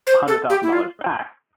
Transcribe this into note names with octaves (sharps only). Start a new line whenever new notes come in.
C5
A4
G4
E4
F4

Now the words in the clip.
$100,000 back